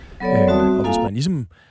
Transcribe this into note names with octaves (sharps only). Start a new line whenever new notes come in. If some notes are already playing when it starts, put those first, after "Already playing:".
F#3 B3 A4 C#5 D5
G3 C4 F#4 E5 A5 D#6
F#4
A#3 F4 A4 F5 G#5